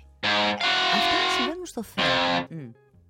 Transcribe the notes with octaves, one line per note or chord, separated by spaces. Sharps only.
G#2
F#4 F5
F2